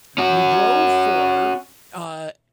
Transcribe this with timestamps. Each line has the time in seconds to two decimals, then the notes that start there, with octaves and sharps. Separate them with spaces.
0.18 C#4 F#4